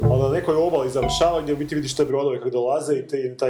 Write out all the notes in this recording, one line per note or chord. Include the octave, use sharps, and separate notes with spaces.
C#2 A#2 D3
G1 D2 F5 F#5 B5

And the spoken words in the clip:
ali na nekoj obali završava gdje u biti vidiš te brodove kako dolaze i taj